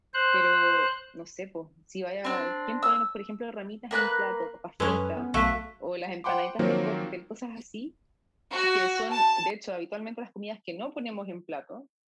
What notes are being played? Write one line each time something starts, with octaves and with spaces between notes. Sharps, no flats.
C5 F#6
C4 D4
E6
A#3 B4 A5 F#6
F#2 G#3 C#4 A4 B4
B3
B1 A3 F#4 F5 B6
C5 F#5 G5 B5 C6 D6
D#3 F3 F#3 A#3 C4
F#4
A5